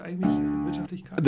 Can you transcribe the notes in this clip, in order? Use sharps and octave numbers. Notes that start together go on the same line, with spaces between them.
D2 D3